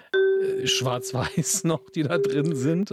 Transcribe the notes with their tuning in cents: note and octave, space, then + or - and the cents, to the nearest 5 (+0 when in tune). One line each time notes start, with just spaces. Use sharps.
G4 -30
G4 +35